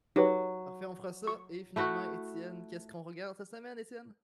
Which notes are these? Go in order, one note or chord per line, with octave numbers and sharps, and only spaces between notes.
F#3 D#4 G4 B4
C#6
A3 E4 F#4